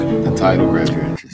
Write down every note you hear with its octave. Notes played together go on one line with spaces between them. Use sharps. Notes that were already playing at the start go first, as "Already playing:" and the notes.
Already playing: C#3 E3 D5
A3
E2
C3
E3 D#5
A3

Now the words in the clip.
Right? The title grabbed your interest.